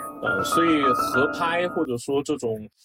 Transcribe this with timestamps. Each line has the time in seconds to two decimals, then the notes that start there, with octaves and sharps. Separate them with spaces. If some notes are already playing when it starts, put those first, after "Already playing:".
Already playing: C#6 D#6
0.26 F6
0.39 E6
0.52 D#6
0.67 E6
0.83 D#6
0.99 E6
1.14 F6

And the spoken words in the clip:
呃，所以合拍或者说这种